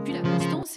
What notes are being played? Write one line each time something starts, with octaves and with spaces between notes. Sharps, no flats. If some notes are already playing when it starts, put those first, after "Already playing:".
Already playing: C#3 G#3 A#3
F3
C#3 F3
C#3 F3